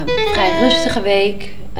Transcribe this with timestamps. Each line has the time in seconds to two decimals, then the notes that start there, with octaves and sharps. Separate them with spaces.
0.08 B4
0.17 A4
0.26 G#4
0.35 F4
0.45 E4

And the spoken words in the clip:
vrij rustige week.